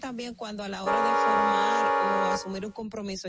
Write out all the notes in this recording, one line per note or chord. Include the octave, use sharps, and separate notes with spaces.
C#4 G#4 A#4 B4 C#5 D5